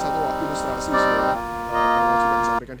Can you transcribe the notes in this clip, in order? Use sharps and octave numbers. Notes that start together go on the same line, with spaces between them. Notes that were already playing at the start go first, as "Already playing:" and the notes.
Already playing: G3 C4 D#4
D5
A#3 F4
D#5